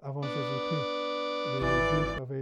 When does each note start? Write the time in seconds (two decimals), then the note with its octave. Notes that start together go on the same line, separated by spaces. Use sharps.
0.23 B3 D4 D5
1.61 G#1 E3 D5